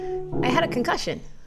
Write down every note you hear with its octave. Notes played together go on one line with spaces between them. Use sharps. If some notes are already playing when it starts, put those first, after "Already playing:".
Already playing: F#4
C#2 C#3 E3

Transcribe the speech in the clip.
I had a concussion